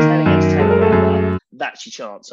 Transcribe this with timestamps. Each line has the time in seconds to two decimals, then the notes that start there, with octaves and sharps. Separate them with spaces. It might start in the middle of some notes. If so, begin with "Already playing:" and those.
Already playing: D#3 A#3 A#4
0.26 F#2
0.60 G#3 A4
0.71 A#4
0.81 A3 A4
0.92 F#2